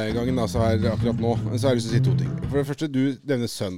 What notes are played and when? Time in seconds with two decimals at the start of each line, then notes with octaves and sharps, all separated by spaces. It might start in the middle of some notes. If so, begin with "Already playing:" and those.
0.10 F2
0.28 F2
0.55 G2
0.82 A2
1.00 A#2
1.18 A2
1.35 A2
1.62 A#2
1.89 C3
2.07 F3
2.25 E3
2.43 D3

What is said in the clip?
gangen, da, så her, akkurat nå, så har jeg lyst til å si to ting. For det første, du nevner sønn.